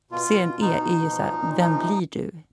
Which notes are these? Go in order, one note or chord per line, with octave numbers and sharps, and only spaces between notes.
B2 F4
B2
B2
B2 D#4
B2
B2
F3
A#2
A#2
F3 D#4
C3